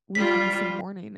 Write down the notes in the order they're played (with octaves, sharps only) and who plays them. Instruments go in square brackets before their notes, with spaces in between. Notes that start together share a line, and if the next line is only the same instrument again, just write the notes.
[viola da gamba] G3 F4 [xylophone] B6